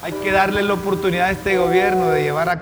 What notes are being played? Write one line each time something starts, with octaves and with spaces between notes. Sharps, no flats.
D#4 G4 D5 B5
F#4 B4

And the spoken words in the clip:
Hay que darle la oportunidad a este gobierno de llevar a